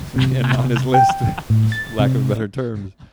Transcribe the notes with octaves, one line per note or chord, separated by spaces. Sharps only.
C3
G5
A2
A6
C3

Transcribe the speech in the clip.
and on his list, lack of better terms.